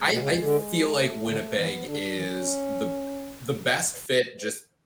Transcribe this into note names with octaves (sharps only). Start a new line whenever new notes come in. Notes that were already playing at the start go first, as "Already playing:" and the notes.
Already playing: G#3
B2
C#3
B2
D3
A3
D3
E3 B3
D3 D4
E3 C#4
D3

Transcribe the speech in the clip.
I, I feel like Winnipeg is the the best fit just